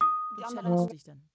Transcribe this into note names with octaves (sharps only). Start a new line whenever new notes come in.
D#6
F3